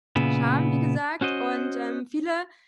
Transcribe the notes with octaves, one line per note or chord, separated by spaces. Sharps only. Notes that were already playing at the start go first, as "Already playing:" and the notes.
A#2 C#3 B3 E4
C#4 F#4 C5 D#5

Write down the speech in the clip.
Scham, wie gesagt. Und ähm, viele